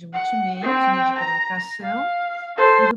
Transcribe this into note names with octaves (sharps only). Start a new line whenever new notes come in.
F#5
C4 G5
A#5
F5
A4 C5